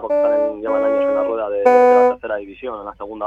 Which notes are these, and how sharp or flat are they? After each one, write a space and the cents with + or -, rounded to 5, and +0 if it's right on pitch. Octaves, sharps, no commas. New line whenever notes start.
D4 -5
C#4 +15
B3 +10